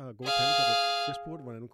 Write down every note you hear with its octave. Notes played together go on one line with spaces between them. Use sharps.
G#4 F5